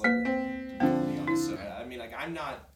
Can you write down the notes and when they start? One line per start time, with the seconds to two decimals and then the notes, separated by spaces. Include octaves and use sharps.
0.04 A#3 B4 B6
0.25 C4
0.80 D3 F3 C4
1.28 E4